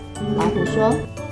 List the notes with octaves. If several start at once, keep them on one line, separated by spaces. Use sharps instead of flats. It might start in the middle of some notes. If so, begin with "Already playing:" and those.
C#3 G#3 A3 G4 G#4
D3 C4 A4 C#6 A6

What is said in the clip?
老虎说